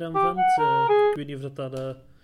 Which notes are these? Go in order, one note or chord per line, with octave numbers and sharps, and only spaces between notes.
G4
F#5
A#4
G#4